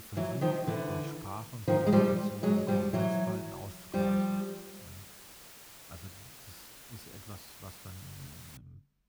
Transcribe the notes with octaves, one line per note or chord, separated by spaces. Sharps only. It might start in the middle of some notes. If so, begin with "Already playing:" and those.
E3 F#3
D#3 F3
D3 E3
D#3 F3
G#3
F3 G3
F#3 G#3
F3 G3
E3 F#3
F3 G3